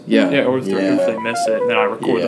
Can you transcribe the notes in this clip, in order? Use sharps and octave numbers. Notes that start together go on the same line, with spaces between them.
C#4
C#4
A2
G#5
D4
C#5
B5
F5
C#5
B4
B4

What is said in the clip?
Yeah. yeah, or if, they're- Yeah. if they miss it, then I record Yeah.